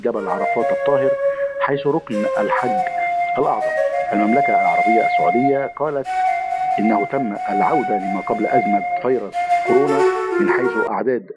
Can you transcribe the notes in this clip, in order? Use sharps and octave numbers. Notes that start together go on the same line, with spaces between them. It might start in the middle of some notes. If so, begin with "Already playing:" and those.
A#4
D#5
F5
C#5
C5
C5
F#5
F#5
F5
F#5
D#5
C#5
F5
F5
F#5
F5
F#5
F5
F#5
F5
F5
F5
F#4
A4
F#4
A4
F4
F#4
A#4